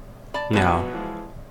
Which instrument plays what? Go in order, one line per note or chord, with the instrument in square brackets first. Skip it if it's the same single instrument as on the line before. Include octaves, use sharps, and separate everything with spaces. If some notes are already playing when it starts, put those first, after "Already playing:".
[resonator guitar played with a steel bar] D5 A5 [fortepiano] B5
[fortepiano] A#1 B2 F#3 [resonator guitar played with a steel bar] F#4 B4
[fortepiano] E3 F3 G#3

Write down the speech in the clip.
Ja